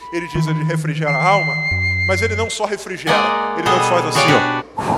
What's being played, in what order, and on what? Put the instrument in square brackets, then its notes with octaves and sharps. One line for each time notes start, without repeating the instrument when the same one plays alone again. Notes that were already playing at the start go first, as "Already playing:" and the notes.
[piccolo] B5
[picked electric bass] D#3 E3
[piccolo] C7
[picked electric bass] F#2
[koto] G#3 A#3 D5 D#5 F#5 G#5
B2 G3 B3 G#4 A4 D#5
F#4 G#4 C#5 D5 F5 G5
D4 F#4 G4 B4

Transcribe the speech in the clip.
ele diz ele refrigera a alma, mas ele não só refrigera, ele não faz assim, ó,